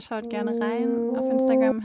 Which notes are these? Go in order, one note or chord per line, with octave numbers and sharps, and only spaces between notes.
A#3
C4